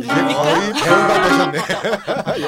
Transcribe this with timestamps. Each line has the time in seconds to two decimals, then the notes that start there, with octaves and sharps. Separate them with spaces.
0.08 D3 A3 C#4 G5
0.87 A2 D3 D#3 F3 F4 G5
1.14 G#3 F#4
1.29 C#4 F4 G4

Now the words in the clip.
누굽니까? 거의 배우가 되셨네.